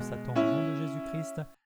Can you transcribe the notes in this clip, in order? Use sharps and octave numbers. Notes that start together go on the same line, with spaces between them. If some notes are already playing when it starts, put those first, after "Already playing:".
Already playing: B2 G#3
C#4 E4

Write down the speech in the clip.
Satan au nom de Jésus-Christ